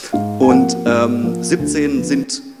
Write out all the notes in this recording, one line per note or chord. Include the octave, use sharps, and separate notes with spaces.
G#2 F5
G#5
F3 A#3 F#5
G#2
F3 A#3
D2
D3 F3 B3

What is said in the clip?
Und ähm, 17 sind